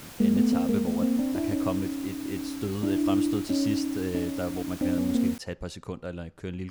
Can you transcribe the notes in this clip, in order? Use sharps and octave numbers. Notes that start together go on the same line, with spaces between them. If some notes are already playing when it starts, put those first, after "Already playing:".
G#3 A#3
A3 B3
A#3 C4
G#3 A#3
A3 B3
A#3 C4
C4 D4
D4 E4
C#4 D#4
D4 E4
C#4 D#4
C#4 D#4
C4 D4
B3 C#4
A#3 C4